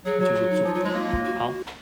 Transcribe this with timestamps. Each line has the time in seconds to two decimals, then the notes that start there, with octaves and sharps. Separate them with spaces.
0.05 F#3 G#4
0.20 F#3 F#4
0.35 F4
0.50 D#4
0.64 F3 F4
0.75 F#3 F4
0.85 G#3 D#4
0.94 A#3 F4
1.09 F4
1.24 F#4